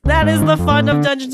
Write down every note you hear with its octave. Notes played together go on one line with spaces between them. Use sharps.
C#2
G#2
D#3
F2
A2
D3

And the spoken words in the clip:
that is the fun of Dungeons